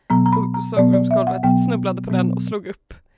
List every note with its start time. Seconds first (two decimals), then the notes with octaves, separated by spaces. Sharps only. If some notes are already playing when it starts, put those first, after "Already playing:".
0.10 B2 F#3 B3 A#5
0.26 A#5
0.32 B5
0.54 A#5
0.77 B2 F#3 B3 D5
0.93 D5
1.11 E5
1.27 F#5
1.43 B2 F#3 B3 G5
2.10 B2 F#3 B3